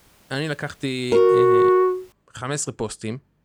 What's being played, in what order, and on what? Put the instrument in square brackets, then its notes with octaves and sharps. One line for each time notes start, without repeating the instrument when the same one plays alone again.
[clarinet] F#4 [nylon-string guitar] A#4